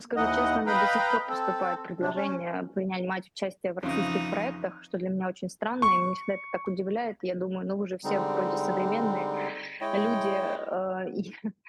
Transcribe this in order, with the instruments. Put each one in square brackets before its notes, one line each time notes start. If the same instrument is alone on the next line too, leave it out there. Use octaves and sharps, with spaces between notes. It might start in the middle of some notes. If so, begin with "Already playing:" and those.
[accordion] D#2 E3 D#4 D#5 F#5
B4 D#5 F5 G5 A#5 B5
C4 A4
C3 D4
C#4
[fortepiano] F2 C#3 [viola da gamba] E3 F3 D#4
[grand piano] C#6
[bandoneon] D3 G3 G#3 C4 D#4
G#3 E4 C#5 D#5 G5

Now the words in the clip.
скажу честно, мне до сих пор поступает предложение принимать участие в российских проектах, что для меня очень странно, и меня всегда это так удивляет. Я думаю, ну вы же все вроде современные люди э,